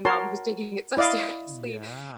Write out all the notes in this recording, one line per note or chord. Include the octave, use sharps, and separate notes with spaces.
F#4 A#4 C#5 A5 C6
E4 D5 D#5 F5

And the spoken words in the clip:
mom who's taking it so seriously Yeah.